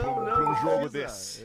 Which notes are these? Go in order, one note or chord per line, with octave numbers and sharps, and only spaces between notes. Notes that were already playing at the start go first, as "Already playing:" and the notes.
G5
A#4
E6
A5
C#5